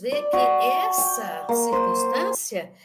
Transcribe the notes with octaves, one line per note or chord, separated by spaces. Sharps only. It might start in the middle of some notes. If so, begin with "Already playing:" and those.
D5
F#4
G5
A#3
C5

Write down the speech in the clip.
ver que essa circunstância